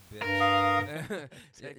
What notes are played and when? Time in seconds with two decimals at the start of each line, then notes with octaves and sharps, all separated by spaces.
0.22 G2 A#4
0.40 F5 D#6